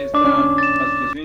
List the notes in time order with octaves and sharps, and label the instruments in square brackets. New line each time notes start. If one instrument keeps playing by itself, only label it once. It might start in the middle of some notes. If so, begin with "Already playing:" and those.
Already playing: [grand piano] C#5
[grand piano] D4 [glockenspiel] D6
[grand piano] C#4
D4
[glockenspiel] A6 E7